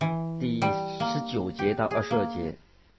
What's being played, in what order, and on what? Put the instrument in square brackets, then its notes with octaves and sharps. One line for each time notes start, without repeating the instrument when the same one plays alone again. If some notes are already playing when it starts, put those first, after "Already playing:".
[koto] E3
G3
A#3
G4
G#4
A#3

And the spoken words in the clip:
第十九节到二十二节，